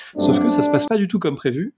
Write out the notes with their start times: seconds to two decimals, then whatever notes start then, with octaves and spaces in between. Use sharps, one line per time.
0.16 G2 F#3 A3 C4 D4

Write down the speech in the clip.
sauf que ça se passe pas du tout comme prévu.